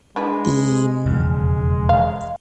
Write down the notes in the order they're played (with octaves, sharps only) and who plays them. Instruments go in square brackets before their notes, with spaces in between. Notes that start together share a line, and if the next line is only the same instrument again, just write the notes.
[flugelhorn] G#3 [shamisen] D4 E4 B4
[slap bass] E1 F2 C#3 [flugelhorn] G#3
[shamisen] F5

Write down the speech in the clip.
y, mm,